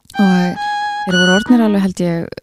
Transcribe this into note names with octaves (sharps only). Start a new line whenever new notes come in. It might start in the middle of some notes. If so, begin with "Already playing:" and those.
G5
G#5
F#6
D#4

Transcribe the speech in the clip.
og þeir voru orðnir alveg held ég